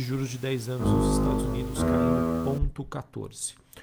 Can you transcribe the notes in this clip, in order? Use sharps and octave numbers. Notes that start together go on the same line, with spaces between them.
G#1
E2